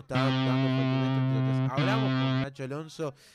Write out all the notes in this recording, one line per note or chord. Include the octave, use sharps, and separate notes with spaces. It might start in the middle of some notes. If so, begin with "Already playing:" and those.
C3
D3
C3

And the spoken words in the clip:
está adaptando Falta y Resto, entre otras. Hablamos con Nacho Alonso